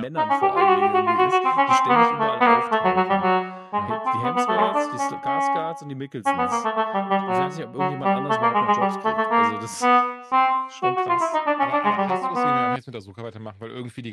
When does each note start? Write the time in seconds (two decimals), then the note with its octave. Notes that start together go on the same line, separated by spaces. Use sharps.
0.17 D#4
0.30 C#4
0.42 G4
0.56 F4
0.61 G4
0.68 F#4
0.81 G4
0.94 F#4
1.07 F4
1.19 F#4
1.32 F#4
1.45 C4
1.57 C#4
1.69 C4
1.89 B3
1.96 A#3
2.20 A3
2.41 B3
2.46 A#3
2.72 A3
2.84 F#3
2.96 F#3
3.10 G3
3.22 F#3
3.73 G#3
3.90 A3
4.06 C4
4.24 B3
4.36 B3
4.48 A3
4.57 G#3
4.62 A3
4.75 D4
4.99 C#4
5.25 C#4
6.26 C#4
6.39 B3
6.51 A#3
6.65 A3
6.77 A3
6.94 G3
7.10 G3
7.28 F#3
7.79 F#3
8.04 G3
8.30 A3
8.42 A#3
8.54 G#3
8.68 G#3
8.81 G3
9.05 A3
9.18 A3
9.31 A#3
9.82 B3
10.32 C4
10.83 F#4
10.96 F#4
11.09 F4
11.21 E4
11.33 D#4
11.47 D4
11.59 C#4
11.73 D4
11.85 G#3
11.98 G3
12.10 F#3
12.22 C4
12.36 B3